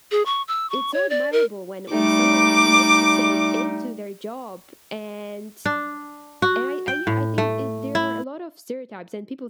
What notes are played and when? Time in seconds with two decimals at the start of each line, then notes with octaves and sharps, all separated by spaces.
0.11 G#4
0.26 C#6
0.48 E6
0.70 C#6
0.94 C#5
1.10 D5
1.32 A#4
1.92 G3 A3 D#4 D6
5.66 D4
6.42 F#4
6.88 G5
7.07 A2
7.38 A3
7.95 E4